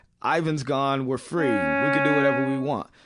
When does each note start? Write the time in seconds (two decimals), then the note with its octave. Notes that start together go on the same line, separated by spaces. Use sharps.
1.38 C#4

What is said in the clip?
Ivan's gone. We're free. We could do whatever we want.